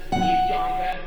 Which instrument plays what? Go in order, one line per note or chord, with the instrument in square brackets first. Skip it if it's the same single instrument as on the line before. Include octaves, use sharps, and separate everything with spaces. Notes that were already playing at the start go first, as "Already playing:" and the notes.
[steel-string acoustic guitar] F#5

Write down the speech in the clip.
իր կյանքը,